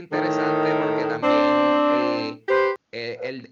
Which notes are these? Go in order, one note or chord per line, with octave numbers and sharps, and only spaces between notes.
A2 D#3
C4 D4
G4 B4 C5